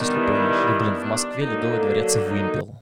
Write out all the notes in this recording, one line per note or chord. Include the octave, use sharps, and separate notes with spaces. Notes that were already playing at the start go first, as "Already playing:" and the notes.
Already playing: D#3 G3 B3 D4
E4
D4
D3 F#3 A#3 D#4
D4
D#4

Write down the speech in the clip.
если помнишь. Да, блин, в Москве Ледовый дворец вымпел.